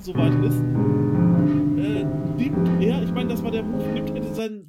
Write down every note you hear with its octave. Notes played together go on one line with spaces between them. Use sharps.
D#2 B2 D3 G3 B3 D4
D#2 G#2 D3 G3 B3 D4
F2
D2 G2 C3 D#3
D2 C3 D#3
F2 G#2 G3 B3
G#2 G3 B3
D#3 G#3 C4 D#4